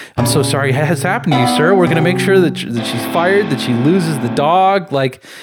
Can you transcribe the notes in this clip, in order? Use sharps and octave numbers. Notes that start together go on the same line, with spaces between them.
A#2 C#3
B3 E4 B4 D5 F5 F#5
C3 F#3
A2 A3 C4 E4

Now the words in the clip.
I'm so sorry it has happened to you sir. We're gonna make sure that, that she's fired that she loses the dog. Like